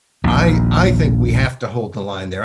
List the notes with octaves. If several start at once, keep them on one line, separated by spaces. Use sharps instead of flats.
A#1 D#2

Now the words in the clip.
i i think we have to hold the line there.